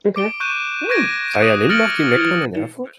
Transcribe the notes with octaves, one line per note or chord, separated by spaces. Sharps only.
D6 D7 G7
C#6 F#6 G6 D#7 E7
C#6 F#6 G#6 A#6 D7 D#7
D#6 F#6
F6 A6 A#6 C#7 D7 F#7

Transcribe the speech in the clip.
Okay. Hm. Saya Lin macht die MacCon in Erfurt?